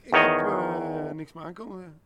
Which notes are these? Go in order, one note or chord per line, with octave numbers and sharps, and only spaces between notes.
E2 D#3 C#5 D#5